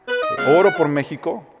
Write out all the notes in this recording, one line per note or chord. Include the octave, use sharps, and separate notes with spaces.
B4
D#5
C#3 G#3 B3 F5
F#5
F5